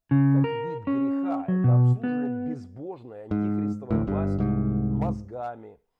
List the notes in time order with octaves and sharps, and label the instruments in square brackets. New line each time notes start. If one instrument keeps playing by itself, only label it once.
[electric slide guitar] C#3
A#4
C#4
F#3
B2
B3
[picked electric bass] G#2
A1 D2 A2
G1 G2
C2 G#2